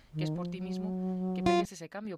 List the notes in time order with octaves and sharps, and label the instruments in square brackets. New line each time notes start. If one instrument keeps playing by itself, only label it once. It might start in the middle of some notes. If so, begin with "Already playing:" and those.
[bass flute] D#3
F3
F#3
[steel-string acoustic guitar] F4